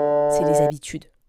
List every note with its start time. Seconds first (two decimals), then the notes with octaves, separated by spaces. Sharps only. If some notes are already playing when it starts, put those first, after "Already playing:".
Already playing: D3
0.41 D3